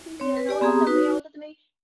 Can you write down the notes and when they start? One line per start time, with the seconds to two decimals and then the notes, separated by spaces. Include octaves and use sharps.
0.20 C4 C#5
0.37 B4
0.49 G4 D5 G#5
0.61 B3 C4 G4 G#4 A#5 D#6
0.87 D#4 F#4 B4